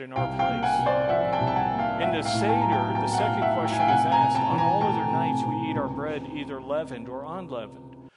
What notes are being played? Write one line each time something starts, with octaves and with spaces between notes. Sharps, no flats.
C2 F5 G5
F5 G5
A#3
F#5 G#5
C3
C5 D5
F3 E5 F#5
G5 A5
C2
A5
F#5 G#5
A#3
F5 G5
A2 E5 F#5
F5 G5
A2
G#5
G5 A5
F#3 A#5
G5 A5
B3 G5 A5
F#5
F5 G5
A2
E5 F#5
A2
G5
G#5
F5 G5
C3 F#5 G#5
G#5 A#5
C3
G5 A5
E3
G#5 A#5
A3 G5 A5
C3
C3
C#2